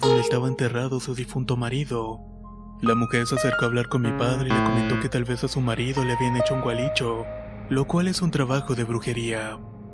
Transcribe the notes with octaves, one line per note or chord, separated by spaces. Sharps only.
G#4 A#4
D#6
D#5
F6
C#3
A2
A#5
D#5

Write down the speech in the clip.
donde estaba enterrado su difunto marido. La mujer se acercó a hablar con mi padre y le comentó que tal vez a su marido le habían hecho un gualicho, lo cual es un trabajo de brujería.